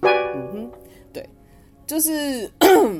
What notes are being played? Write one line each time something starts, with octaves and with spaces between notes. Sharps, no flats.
F#4 G4 B4 D5 G#5